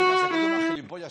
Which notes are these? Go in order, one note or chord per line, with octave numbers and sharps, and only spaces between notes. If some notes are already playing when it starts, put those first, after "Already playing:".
Already playing: F#4
E4